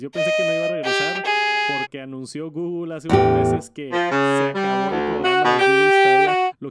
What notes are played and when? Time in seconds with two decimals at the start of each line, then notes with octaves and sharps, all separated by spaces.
0.15 D#5
0.84 G4
1.25 G#4
3.09 E2 A2 G4
3.91 F3
4.11 C#3
4.54 G3
4.89 D2
5.24 F#4
5.44 B2
5.59 G4
6.26 F#4